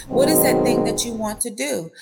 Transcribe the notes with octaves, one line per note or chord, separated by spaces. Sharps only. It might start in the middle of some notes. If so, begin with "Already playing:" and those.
B2 D#3 F#3 G#3 C4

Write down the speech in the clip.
What is that thing that you want to do?